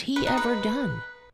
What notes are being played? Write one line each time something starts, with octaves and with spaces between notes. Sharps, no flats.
B4
D#4
B4